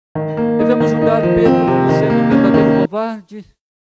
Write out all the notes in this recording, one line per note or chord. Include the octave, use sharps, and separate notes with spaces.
D#3
A#3
D#4
D#3
D#4
F3
C4
C3
D#3
A#3
C#4
D#3